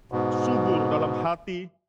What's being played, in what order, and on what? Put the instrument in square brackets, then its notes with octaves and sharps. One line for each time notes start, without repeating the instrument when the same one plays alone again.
[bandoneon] G#2 B2